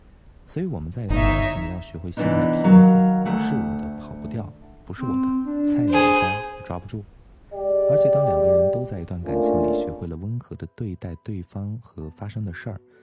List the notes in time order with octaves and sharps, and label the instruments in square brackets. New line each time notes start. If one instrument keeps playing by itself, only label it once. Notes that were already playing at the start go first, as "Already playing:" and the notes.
[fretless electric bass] G1 [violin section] D#4 C#5 E5
[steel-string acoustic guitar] C3 E3 F3 B3 D4 D#4
D#3 F#3 A#4 F5 A#5
D2 A3 F#5
[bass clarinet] C4
D4
[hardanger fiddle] G#4 C5
[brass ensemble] G#3 G4 D5
A3 A#3 C#4 D4 F4 A#4